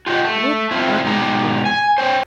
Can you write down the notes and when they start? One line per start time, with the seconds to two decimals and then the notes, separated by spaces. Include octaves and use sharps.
0.06 F4 G4 A#4 D#5 F#5
0.24 A3
0.71 C4 E4 F4
1.04 G#2 B2 B3 G4 A#5
1.65 G#5
1.98 C5 C#5 G5